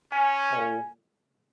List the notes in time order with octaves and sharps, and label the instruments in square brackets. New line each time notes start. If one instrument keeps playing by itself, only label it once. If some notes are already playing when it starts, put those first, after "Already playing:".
[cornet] C#4 [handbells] G#5